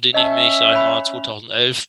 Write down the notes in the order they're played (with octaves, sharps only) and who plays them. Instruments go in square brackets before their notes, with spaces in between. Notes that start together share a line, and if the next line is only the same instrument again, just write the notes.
[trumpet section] C#4 E5 [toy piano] D#5 A5
[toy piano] C#5 B5